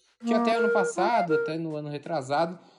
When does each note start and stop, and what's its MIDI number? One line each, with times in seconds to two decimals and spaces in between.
0.23 0.52 58
0.54 0.89 70
0.96 1.08 65
1.11 1.24 77
1.29 1.49 70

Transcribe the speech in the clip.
que até ano passado, até no ano retrasado,